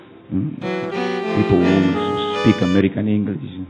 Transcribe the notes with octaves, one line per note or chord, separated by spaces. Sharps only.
E3 F#3
F#3 B3 G4
F3 A3
E3 A#3 D4
G2 G#4
B4 D5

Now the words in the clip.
Mm. People who speak American English.